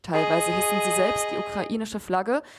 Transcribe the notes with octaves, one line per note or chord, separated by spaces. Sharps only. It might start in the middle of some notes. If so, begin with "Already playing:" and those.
G#4 D#5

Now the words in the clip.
Teilweise hissen sie selbst die ukrainische Flagge,